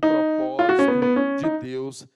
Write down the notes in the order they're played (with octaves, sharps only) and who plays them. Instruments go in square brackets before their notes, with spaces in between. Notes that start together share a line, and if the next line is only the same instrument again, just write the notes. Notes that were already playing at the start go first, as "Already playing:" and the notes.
[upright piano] D#4
F4
F#4
C#4
B3
B3
C#4
D#4